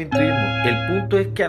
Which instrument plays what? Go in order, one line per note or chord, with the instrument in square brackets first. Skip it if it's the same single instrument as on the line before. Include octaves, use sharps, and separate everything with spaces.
[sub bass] A2 [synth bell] C4 C#5 [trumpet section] F5 G#5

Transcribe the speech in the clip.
intuimos. El punto es que a